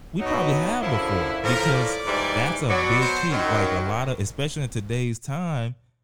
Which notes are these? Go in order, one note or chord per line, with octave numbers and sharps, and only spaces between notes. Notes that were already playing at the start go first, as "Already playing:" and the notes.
B2 F#3 D#4
F#2 D3 F3 E4
A2 F3 A#4
D5
G#2 E3 G3
B2 F#3 D5
C5
F#2 D#3 F#3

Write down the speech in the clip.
we probably have before because that's a big key. Like a lot of, especially in today's time,